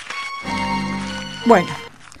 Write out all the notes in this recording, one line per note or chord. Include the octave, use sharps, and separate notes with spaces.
C#6
G1 G2 C4 A#5 C#6 C7
F#6
A#4 C6